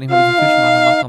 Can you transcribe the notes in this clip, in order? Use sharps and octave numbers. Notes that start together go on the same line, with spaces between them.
F4 F5
D#4